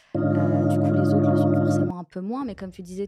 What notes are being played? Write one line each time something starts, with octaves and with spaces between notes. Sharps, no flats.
G#2 D3 C#4 D#4 F4